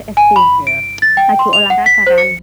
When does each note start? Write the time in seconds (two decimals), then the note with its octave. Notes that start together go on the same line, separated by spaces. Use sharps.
0.17 G#5
0.36 B5
0.67 D7
1.02 A6
1.17 G5
1.39 C6
1.53 F7
1.70 F#5
1.86 B6
2.07 C5
2.18 C#7